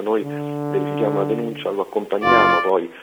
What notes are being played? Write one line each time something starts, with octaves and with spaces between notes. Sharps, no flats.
D3
F#1 F4 D5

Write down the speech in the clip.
noi verifichiamo la denuncia, lo accompagniamo poi